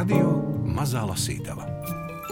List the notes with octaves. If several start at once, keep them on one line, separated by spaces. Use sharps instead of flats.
B2 D3 D#3 G#3 C#4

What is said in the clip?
Radio Mazā Lasītava